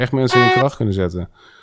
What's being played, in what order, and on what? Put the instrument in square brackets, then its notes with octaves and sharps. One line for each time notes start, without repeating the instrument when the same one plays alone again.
[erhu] F#4